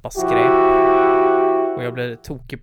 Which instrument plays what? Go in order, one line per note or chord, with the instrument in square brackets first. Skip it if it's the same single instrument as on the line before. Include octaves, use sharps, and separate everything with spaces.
[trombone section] F3 E4 F#4 G4